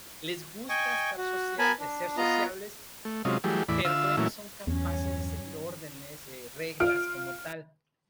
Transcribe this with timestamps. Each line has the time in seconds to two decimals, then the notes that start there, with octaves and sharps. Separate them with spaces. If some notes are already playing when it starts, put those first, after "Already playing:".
0.69 D#5 G5 G#5 C#6
1.17 F#4
1.59 B3 A#4 G#5 A5 B5
1.80 D4
2.17 B3 F4 D#5 A#5
3.05 A3
3.25 C3 F#3 G#3 C#4 F4 D#5
3.44 E3 F#3 G3 A3 G4 G#4
3.69 E2 A2 E3 D5 B5
3.85 D3 F4 E5 F5 E6
4.17 A#2 E3 F#3 A3 C#4 E4
4.67 E2 G2 F#3 C#4
6.80 F4 F6 D7